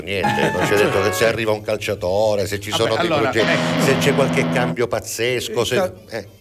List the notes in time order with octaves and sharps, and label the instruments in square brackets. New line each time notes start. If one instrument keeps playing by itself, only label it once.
[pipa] D3 F4 G#5 [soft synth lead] G#3 [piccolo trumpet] A5
[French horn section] F#3 F#4 [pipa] A#3 C#4 D4 [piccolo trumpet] G#4
[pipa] G3 D#5 [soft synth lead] A4 [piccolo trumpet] C#5
[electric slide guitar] E3 F3 B3 C4 D#5